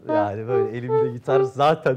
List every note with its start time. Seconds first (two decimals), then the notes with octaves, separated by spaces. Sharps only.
0.09 D#4
0.49 G4
0.89 A4
1.29 G4